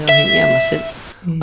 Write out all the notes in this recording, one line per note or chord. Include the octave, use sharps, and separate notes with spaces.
E5